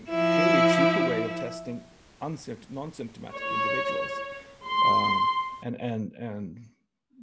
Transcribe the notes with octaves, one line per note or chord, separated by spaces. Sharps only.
F3 E4
C#5
C6